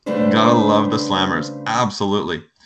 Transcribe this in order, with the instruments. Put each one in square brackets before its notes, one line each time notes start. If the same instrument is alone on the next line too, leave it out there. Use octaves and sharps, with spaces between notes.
[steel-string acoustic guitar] C#3 G3 A3 D4 B4 C5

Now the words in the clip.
Gotta love the Slammers, absolutely.